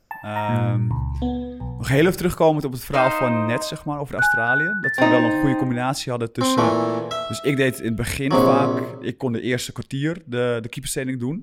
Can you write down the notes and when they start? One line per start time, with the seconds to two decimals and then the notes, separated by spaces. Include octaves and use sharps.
0.11 A5
0.36 A#5
0.49 A#2
0.91 C#2
1.22 B3
1.60 B1
2.93 D#4 C5 D#5 F5
4.19 G#5 F#6
4.47 F#6
4.84 A6
4.98 C4 D#4
6.41 C4
6.58 A#2 E3 A3
7.11 E5
8.31 A#1 C3 F#3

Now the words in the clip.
Um, nog heel even terugkomend op het verhaal van net, zeg maar, over Australië. Dat we wel een goede combinatie hadden tussen... Dus ik deed in het begin vaak... Ik kon de eerste kwartier de, de keeperstraining doen.